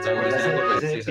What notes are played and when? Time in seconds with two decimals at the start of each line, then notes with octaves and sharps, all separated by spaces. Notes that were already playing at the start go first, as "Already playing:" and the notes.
Already playing: F#4 C#5
0.60 D#6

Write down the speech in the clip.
¿Se La acuerda vecina ese, gourmet, ese sí, de sí.